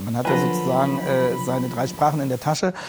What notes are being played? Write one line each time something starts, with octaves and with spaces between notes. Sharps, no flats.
A#1 D3 F#3 F4 B4 G#5 A#5 B5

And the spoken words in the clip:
Man hatte sozusagen äh, seine drei Sprachen in der Tasche